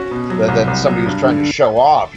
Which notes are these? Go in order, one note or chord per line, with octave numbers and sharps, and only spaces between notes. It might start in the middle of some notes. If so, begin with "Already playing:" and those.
Already playing: C#4 F#4
B2
F#3
C2
C2
F#3
G2
D3